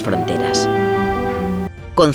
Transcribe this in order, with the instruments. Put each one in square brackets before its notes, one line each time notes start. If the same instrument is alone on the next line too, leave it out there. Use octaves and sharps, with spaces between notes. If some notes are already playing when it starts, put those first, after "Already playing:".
Already playing: [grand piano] A2
F#4
[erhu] G4
[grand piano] B3
A2
G3
G3
B3
F#3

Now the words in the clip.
fronteras. Con